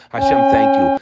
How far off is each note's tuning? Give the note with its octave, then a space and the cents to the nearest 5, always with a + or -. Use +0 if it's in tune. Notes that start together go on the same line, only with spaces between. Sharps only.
C#4 -15 G5 +20